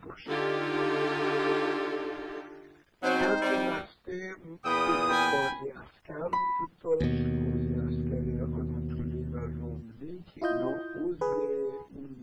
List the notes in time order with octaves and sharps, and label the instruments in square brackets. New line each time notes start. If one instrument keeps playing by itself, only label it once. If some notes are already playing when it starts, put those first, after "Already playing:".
[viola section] D3 D#4 F4 G4 A4
[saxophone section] B2 F#3 [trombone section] C4 D#4 [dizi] C5
[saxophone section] G3
[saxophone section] E2 A#2 [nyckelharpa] G5 B5 [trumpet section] D#6
[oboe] G5 [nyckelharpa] G#5 B5
[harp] B5
[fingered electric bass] D#2 B2
[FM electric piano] E4 F4 D#5 G6
G#4 B4